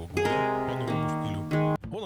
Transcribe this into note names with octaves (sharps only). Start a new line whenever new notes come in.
G#4
C3 G#3 A#4
D#3 A#3
D#3 G#3